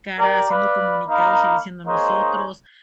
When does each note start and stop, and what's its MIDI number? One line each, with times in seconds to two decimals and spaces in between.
0.19 0.46 67
0.19 0.46 70
0.19 0.46 74
0.19 0.46 82
0.50 1.03 71
0.50 1.03 74
0.50 1.03 77
0.50 1.03 83
1.08 1.58 58
1.08 1.58 63
1.08 1.58 77
1.08 1.58 82
1.08 1.58 83
1.86 2.44 56
1.86 2.44 58
1.86 2.44 63
1.86 2.44 72
1.86 2.44 73